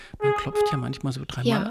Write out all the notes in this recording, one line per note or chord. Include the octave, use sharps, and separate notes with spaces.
G#4
G#4